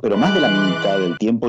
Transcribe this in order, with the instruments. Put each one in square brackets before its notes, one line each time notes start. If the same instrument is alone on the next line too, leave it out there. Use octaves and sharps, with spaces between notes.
[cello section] E3 [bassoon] G#3 [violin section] C6 D6 [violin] F#6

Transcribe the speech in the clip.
pero más de la mitad del tiempo